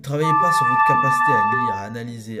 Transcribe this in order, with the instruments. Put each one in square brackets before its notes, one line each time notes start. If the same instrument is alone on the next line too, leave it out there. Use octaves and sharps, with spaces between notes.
[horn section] A5 [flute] D6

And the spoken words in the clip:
travaillez pas sur votre capacité à lire, à analyser,